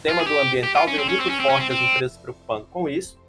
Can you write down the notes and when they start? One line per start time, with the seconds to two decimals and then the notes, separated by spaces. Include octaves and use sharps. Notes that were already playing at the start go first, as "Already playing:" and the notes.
0.09 F4
0.20 G#4
0.27 G4
0.63 G4
0.75 F4
0.87 C#4
0.98 C4
1.09 C#4
1.20 C4
1.29 C#4
1.40 C4
1.49 C#4
1.60 C4
1.71 C4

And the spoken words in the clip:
tema do ambiental veio muito forte, as empresas se preocupando com isso.